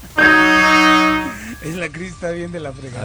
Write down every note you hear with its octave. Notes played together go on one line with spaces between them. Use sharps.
F#3 D#4 G6 G#6